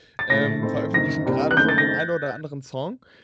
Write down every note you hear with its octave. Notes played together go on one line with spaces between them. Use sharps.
A6
A#1 A2 A3 A#6
A2 A3 C4 D#4
F#1 F#2 D#3 A#6
C2 C3 G3 A#3 D4
F#6
F#1 F#2 D#3 A3 G6
A6
A#6